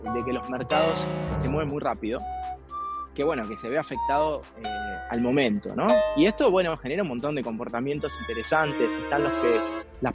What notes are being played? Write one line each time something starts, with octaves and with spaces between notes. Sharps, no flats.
B4 F#5 C#6
D#3 F#3 C5 C#5 G#5
G1 C2 A#4 A#6
F#5
D6
D#6
A#5
F#5
D#5 A5 C6
C#6 G#6 A6
D#4 A#4 C5
E4 G#4 C5 C#5